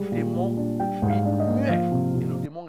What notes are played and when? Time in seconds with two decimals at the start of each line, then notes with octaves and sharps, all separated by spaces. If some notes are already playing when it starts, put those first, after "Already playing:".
Already playing: G3 G#3
0.12 A#2
0.35 A#2
0.57 D4
0.80 G3 G5
1.02 G#2
1.10 F5
1.25 D4
1.40 D#5
1.47 A#3
1.69 F3 F5
1.92 C3
2.15 C3